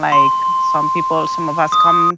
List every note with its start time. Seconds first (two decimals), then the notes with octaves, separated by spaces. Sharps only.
0.12 C6
1.72 D#6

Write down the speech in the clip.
like some people some of us come